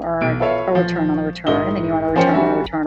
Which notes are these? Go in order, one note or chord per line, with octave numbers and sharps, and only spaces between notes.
B1 D7
F4 A4 B4 C#5 E5 F5
F3
G#2 D#3 E4 A#4 D#5 G7
F3 C#4 A#4 C5 G5 C#7
E3 G3 F#4 E5